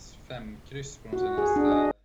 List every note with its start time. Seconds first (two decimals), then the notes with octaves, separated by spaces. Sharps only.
1.13 F#4
1.38 G#4
1.56 D4
1.72 D#5